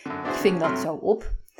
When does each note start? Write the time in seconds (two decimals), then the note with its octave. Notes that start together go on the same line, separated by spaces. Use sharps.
0.06 F#2 D3
0.24 B3 D4 E4 F#4 G#4 C5
0.41 D3 C#4
0.64 G2 C3 F#3 A3 C6 F6